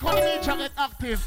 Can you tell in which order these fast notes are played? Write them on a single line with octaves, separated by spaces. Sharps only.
D4 G#4 F#4 E4